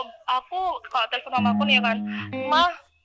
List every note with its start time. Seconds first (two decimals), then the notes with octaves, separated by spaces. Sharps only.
1.38 G#2
2.33 C4